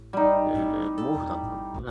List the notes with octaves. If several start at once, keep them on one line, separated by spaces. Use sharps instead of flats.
G3 D#4